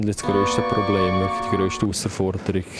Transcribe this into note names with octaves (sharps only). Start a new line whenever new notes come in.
A#3 B3 F#4 D5 C#6